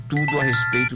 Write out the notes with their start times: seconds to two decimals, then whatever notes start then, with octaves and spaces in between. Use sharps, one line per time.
0.17 B6
0.28 A5
0.42 A6
0.53 F6
0.73 D7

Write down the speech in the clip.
tudo a respeito